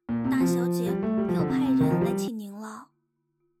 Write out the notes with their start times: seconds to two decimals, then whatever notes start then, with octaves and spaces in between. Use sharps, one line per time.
0.09 A#2
0.24 C3
0.40 F3
0.86 G3
1.03 A3
1.18 G3
1.28 F3
1.39 D3
1.49 C3
1.65 C3
1.81 D#3
1.91 F3
2.01 G3